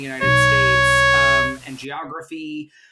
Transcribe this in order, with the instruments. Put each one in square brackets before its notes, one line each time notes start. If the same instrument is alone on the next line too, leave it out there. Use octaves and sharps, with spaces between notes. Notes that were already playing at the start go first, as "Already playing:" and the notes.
[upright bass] B1 [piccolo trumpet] C#5